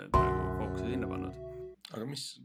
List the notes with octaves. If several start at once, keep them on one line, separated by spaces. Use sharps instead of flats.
C2 F#2 B2 D3 F#4 E5 C6